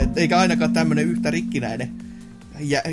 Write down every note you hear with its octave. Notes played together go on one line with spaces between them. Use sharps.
F#3 A#3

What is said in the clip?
et, eikä ainakaan tämmönen yhtä rikkinäinen jä,